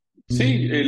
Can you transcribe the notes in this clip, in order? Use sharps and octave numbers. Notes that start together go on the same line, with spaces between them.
B2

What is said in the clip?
Sí,